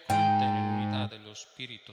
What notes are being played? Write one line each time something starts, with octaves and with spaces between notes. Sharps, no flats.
G#2 G#3 G5